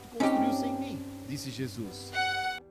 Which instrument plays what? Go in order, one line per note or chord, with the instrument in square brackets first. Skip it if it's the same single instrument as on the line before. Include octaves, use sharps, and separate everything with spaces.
[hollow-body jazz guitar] C4 D#4 D#5 [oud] C#4 G4
[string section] F#5